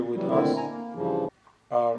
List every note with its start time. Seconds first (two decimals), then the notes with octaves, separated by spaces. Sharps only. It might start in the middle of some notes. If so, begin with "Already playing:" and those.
0.15 E3 F#3 G3
0.29 A#2 D3 D#3 A3 C4 E4
0.57 D3 G#5 A#5
0.69 A#3
0.95 G2 C#3 E3 F3